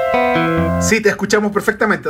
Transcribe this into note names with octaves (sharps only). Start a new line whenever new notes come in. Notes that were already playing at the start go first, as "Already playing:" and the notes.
Already playing: C5 E5 F5
B3
E3
F2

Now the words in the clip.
Sí, te escuchamos perfectamente.